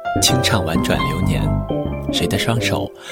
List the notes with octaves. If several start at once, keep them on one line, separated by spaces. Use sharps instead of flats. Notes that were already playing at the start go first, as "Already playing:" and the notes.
F#2
F#2
B1
F1
G1
G1
D3
C#2
C#4
A3
G#3
G2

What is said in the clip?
清唱婉转流年？谁的双手